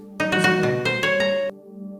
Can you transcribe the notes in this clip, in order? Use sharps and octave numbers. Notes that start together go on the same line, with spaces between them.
D#4
F#4
F#4
B2
C5
C#5
A#5